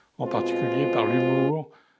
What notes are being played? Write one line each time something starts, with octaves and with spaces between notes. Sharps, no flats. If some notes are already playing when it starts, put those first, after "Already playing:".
B2 G#3 C4 F4 C5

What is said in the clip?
en particulier par l'humour,